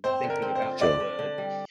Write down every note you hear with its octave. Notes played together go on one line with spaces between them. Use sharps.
C4 C5
D3
A#4
C4
C5
F4
D3 D5
D3
D3
G3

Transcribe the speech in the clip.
thinking about that word.